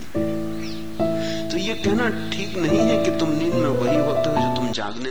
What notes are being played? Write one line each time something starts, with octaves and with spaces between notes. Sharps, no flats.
A2 E3 D5
A2 E3 E5
A2 E3
A2 E3 D5
E5
D5
B2 C5
B4
E5
D5
E5
B2 A5